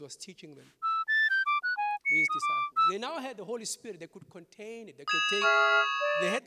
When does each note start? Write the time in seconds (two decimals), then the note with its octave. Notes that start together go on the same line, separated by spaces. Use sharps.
0.83 E6
1.08 A6
1.30 G6
1.46 D6
1.63 F#6
1.77 G#5
2.05 C#7
2.29 D#6
2.42 D6
2.77 E6
5.08 D#6 G#6 E7
5.42 G#4 E5 C#6 F6
6.00 D5